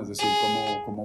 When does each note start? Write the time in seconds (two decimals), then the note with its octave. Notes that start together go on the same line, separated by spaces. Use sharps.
0.19 G#4